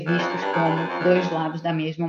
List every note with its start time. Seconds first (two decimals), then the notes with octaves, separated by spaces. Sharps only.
0.06 E2
0.18 F2
0.30 F#2
0.41 G2
0.53 G#2
0.65 G2
0.76 F#2
0.88 F2
1.00 E2
1.15 F#2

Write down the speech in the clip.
vistos como dois lados da mesma